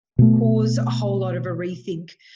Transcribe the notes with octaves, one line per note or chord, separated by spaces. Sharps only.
B2 A3